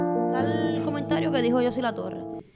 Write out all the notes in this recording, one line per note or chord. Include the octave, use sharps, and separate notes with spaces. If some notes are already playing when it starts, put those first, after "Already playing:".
Already playing: F3 D4
A#3
A2
E3
E3
E3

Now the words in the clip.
tal comentario que dijo Yossi La Torre.